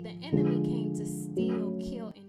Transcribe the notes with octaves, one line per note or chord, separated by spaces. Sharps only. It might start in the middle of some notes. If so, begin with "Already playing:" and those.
Already playing: F3
D3 F3 G#3
F#3 A3 C#4